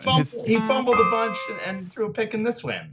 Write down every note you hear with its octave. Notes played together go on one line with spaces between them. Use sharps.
A3
C5 D6 D#6